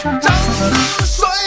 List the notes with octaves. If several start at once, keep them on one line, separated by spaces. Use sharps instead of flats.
D4
C4
D4
A#3
G3
C4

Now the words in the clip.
长得帅